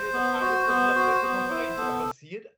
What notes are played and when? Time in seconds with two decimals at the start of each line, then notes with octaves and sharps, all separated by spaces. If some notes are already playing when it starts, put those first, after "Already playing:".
Already playing: C5
0.13 B3
0.41 F#4
0.68 B3
0.95 F#4
1.23 B3
1.50 E4
1.77 B3 A4